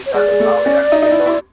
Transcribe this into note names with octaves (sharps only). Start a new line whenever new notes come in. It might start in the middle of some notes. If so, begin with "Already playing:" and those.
C#5
G#3 D5
G#3
A3
C#4
D#4
D#4
E4
E4